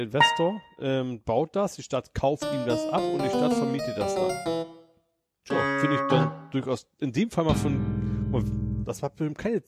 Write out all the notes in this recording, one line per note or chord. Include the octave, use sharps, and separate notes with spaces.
A#5
D4
D#4
F3
G3
B3
A#3
D#5
G3
F#3
F5
E3
C#3
D#2
B1 G#2 D3 G3